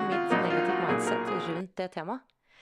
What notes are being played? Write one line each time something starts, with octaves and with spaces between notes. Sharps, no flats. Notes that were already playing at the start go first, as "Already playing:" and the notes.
Already playing: D#2 C#3 G#3 F#4
F4
A#1 A#2 F#3 A#3 D#4
F4
F#4
B1 A#2 F#3 A#3 G#4
A#4
G#4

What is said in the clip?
mitt negativt mindset rundt det temaet.